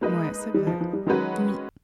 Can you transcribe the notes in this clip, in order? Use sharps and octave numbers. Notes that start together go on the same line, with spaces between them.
G#3 A#3 D#4 G#4 B4 D#5
G3
F3
F3
G3
D#3 F#3 G#3 C#4 F#4 B4